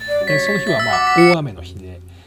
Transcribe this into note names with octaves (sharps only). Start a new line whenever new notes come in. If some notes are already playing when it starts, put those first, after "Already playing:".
Already playing: A6
D5
C#5 B6
B6
E5 A6
E6
F#5
D6
B6
C#7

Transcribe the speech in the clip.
でその日はまあ大雨の日で。